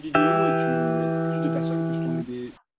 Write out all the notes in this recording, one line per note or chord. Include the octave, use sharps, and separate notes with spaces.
E3 G4 E5